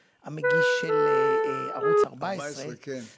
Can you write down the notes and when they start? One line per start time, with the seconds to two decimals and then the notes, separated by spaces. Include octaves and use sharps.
0.43 B4
0.88 A4
1.79 G#4